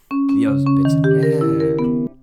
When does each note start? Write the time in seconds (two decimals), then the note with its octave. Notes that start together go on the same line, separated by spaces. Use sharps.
0.11 C#4
0.29 C#4
0.48 C#3
0.66 C#4
0.85 D#3
1.04 G4
1.23 A#4
1.41 E4
1.60 A#4
1.79 B3